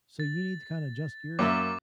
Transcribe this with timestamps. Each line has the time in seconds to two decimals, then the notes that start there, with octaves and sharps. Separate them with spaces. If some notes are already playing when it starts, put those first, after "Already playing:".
0.20 A6
1.39 F#2 A#3 E5 D6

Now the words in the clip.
So you need to kind of adjust your